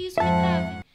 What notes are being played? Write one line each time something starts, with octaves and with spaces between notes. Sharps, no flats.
F2 G#2 F3 E5 F#5 A5